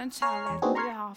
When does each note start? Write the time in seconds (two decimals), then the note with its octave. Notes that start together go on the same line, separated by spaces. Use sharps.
0.22 C#5 G#5 A#5 C#6 F6 C7
0.46 E2 C#5
0.62 B3 C4 D4 D#4 F#4 G#4
0.75 A#5 C6 C#6 F6 G#6 C7